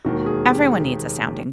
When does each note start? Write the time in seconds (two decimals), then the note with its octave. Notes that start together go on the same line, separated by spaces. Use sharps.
0.05 E1 D#2 D#3 F#4
0.26 G#4
0.46 G4